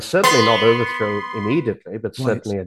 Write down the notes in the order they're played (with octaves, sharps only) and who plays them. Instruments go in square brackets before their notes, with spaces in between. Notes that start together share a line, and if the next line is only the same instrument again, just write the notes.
[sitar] B3 [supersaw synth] C6